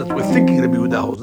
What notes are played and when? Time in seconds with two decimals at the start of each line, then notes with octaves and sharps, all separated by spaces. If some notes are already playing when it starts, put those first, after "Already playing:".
Already playing: F3
0.10 D#4
0.20 G3
0.30 F3 C4
0.91 A#3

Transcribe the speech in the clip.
That we're thinking Rabbi Yehuda holds.